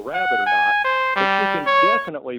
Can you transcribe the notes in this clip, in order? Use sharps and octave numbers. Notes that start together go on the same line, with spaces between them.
F#5
G#5
C5
G3
C#5